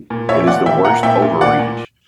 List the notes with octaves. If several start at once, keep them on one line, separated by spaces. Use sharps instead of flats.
A#2
A#2 C#5 E5
A#2 D5 F#5
A#2 E5 G5
A#2 F#5 A#5
A#2 E5 G5
A#2
A#2 D5 F#5
A#2